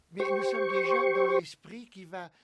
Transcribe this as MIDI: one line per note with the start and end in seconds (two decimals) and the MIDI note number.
0.20 1.39 67
0.20 1.39 72
0.20 1.39 85